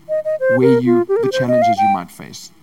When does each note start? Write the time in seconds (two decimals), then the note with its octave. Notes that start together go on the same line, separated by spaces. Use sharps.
0.09 D#5
0.25 D#5
0.40 C5
0.62 A#4
0.86 F4
1.09 G4
1.16 A#4
1.23 G4
1.32 C5
1.48 D#5
1.62 F5
1.77 G5